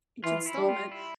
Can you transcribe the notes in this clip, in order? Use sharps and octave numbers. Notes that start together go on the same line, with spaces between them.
E3 F4
E4
G3
F4
E4